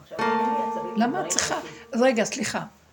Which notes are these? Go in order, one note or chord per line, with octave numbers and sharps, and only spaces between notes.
A3 A#3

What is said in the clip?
עכשיו, אני, אין לי עצבים. למה את צריכה? רגע, סליחה.